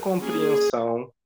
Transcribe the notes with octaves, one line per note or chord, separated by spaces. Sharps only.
G3 A#3 C#4 G#4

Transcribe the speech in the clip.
compreensão